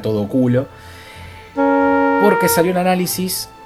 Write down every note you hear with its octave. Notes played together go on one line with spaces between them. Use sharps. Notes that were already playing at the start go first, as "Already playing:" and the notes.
C#4 A#4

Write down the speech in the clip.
todo culo. Porque salió un análisis,